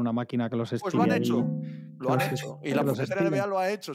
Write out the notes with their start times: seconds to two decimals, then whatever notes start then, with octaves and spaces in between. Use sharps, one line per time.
0.93 F3 G3 B3 D#4 C6
1.37 D#3 A3 B3
2.15 D3 C5 G5
2.71 A3 B3 B4 C#5